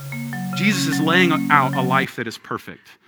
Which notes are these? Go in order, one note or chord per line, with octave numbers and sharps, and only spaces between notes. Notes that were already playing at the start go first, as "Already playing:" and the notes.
Already playing: C#3
A#3
F#3
C#3
C#4
F#3
C#4
A#3
C#3
F#3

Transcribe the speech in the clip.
Jesus is laying out a life that is perfect,